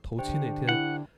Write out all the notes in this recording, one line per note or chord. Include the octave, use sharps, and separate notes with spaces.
D3 D4 G4 C5 G5
E4 F#5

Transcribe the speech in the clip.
头七那天，